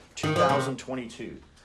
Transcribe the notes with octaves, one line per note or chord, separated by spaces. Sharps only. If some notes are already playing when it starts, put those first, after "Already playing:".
D#3
F3
C3 D#3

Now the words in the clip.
2022.